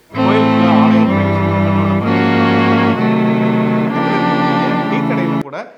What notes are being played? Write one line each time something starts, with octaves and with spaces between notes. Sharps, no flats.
A2 E3 A3 C4
G2 E3 G3
G#2 F3 A#3 C#4 F#4
C3 D#3 F#3 A3
C#3 F3 A#3 D4 G4
C#3 E3 A3